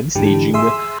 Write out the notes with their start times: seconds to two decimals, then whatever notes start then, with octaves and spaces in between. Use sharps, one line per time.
0.15 G#2 D3 E3 G4
0.54 G#4 E5 C6 E6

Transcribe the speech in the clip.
di staging,